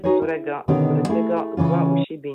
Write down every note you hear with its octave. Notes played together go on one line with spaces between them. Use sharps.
D#4 F#4 G#4 B4 C#5
E4
B2 D3 D#3 B3 C#4 G4
A3 E4 G4 G#4
C#3 E3 C#4 F4